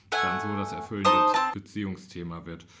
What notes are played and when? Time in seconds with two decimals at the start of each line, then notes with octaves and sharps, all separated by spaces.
0.12 A3 F#5 G#5
1.05 D#4 C5 A5 D#6
1.34 C4 A5